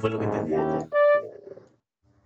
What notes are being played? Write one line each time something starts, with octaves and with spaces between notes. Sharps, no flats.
F#1 C2 G#2
D#2 C#4 E4 G4
D5